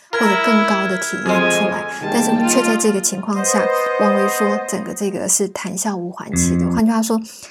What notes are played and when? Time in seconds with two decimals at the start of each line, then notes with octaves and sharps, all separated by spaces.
0.13 E4 A#4 F6 G#6
1.26 F2 G#3 G#5
2.01 D#3 G3 G#3 A#3 G5 A5
2.42 F4 D#5
3.33 B3 C5 D#5
6.33 F2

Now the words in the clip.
或者更高的体验出来，但是却在这个情况下，王维说整个这个是谈笑无还期的。换句话说，